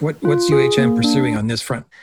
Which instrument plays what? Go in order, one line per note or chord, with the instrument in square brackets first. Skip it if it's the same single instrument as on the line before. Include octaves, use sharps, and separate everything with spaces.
[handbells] F4
G#4
A#3
D4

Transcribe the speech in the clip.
What, what's UHM pursuing on this front?